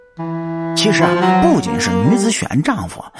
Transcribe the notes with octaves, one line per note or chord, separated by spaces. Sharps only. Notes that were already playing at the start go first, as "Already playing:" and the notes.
E3
F3
F3
F#3
A#3
A#3
G3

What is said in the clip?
其实啊，不仅是女子选丈夫，